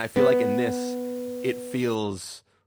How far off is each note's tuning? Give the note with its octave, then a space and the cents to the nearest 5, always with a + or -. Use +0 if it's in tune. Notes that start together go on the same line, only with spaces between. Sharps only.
B3 +5